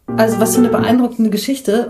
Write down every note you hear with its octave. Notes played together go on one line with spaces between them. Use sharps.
A#2 G4
G4
F#3
A4
A2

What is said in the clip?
Also was für eine beeindruckende Geschichte.